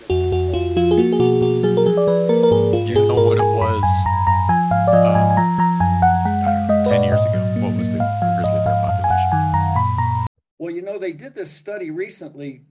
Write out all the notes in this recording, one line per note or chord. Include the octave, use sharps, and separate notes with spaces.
F2 F#4
F2 F#4
F2 F4
F3 F4
G#4
A#3 F#4
G#4
B2 F#4
B2 F#4
F#3 G#4
A#4
F3 G#4
D5
F3 B4
A#3 A#4
A#4
G#2 G#4
G#2 F4
G#2 G#4
G#2 A#4
G#2 G#5
F#2 B5
F#2 G#5
F#2 A#5
F#2 A#5
F3 G#5
G#2 F5
D5
F3 D#5
G#2 G#5
G#5
F3 A#5
F3 A#5
F#2 G#5
F#2 F#5
G#3 F#5
G#3 F5
G#3 D#5
B4
A#2 D5
G#2 D#5
F#3
A#3
A#3
G#2 F5
F3 F5
G#2 D#5
G#2 F5
F#2 F5
G#5
F#2 F#5
D#3 G#5
F#2 A#5
A#2 B5
A#2 A#5